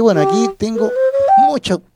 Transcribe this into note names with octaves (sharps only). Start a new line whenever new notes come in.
G4
A#4
B4
C5
C#5
G5